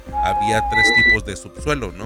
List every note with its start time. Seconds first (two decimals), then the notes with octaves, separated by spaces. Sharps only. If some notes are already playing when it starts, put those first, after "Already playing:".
0.14 G#5
0.74 B6